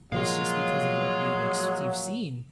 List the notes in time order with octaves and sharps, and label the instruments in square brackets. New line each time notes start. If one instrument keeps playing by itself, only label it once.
[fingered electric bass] A#2 F3 [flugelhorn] F#3 [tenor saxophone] G#3 [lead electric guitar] F5 C6